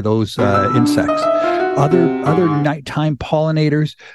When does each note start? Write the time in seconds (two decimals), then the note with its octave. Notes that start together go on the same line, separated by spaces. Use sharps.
0.39 B2
0.54 E6
0.74 D3
1.08 D#5
1.22 E5
1.44 F4
1.60 F#4
1.91 C3
2.26 G#2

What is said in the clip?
those uh, insects. Other other nighttime pollinators